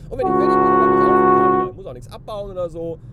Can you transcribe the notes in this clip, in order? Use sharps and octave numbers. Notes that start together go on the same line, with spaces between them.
C#2 F#4